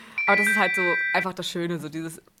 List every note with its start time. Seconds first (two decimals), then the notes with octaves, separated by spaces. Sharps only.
0.18 D7
0.27 B6
0.37 D7
0.47 G6